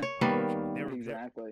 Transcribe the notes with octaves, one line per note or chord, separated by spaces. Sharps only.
C#5
D#3 G3 A#3 B3